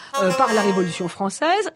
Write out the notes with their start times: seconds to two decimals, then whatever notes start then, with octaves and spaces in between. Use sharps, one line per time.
0.14 C#4
0.29 C4
0.45 A#3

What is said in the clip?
euh, par la Révolution française.